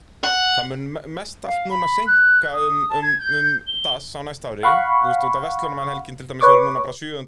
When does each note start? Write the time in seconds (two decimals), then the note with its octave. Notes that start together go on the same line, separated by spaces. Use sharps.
0.24 F#5
1.46 F5
1.70 B5
2.07 F#6
2.53 D#6
2.90 A5
3.03 G#6
3.19 G6
3.67 G7
4.63 F5 F#5 B5 C#6
6.41 B4 C#5 C#6 D6